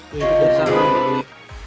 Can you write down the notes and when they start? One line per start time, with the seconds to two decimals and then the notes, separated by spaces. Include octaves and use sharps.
0.20 F4 G4 C#5 D#5
0.66 C3 G#3 D4 G#4 B4